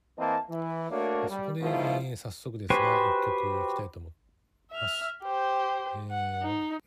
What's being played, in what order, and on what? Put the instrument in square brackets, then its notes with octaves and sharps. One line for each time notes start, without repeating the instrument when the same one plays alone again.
[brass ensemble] E3 A#3 C4 D#5 A5
E3
A3 A#3 D4 F#4 A#4 C#5
G3
G#2 B2 D#3 F3 E4 F4
[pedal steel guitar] F#4 G4 B4 C5 G#5
[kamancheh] E5 F6
G4 C5
F#5
D#4